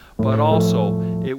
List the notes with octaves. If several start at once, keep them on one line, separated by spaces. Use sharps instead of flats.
A2
F3 A3